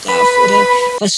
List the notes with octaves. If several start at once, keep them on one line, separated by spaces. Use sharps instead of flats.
B4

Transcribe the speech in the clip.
darf? Oder was